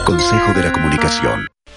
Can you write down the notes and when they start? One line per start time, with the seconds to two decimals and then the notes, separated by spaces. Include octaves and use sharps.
0.12 F4 F6
0.33 G#6 B6 D7 F7
0.55 C4 F#6
0.76 B6 D7 G7
0.97 A#3 E6
1.19 G#6 C#7 F#7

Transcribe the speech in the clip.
Consejo de la Comunicación.